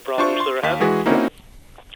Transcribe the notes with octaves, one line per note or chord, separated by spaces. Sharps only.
D4 F4 C5 E5 C#6
C6
D#2 F5 B6
E3 G#3 F#4 G#4
A#3 C4 C#4 D#4 E4 F#4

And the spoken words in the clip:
problems they're having. yeah